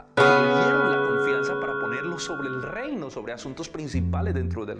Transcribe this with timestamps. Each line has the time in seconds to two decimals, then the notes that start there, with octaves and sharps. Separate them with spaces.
0.17 C#3 B3 G#4 C#6 F6 F#6
3.94 F2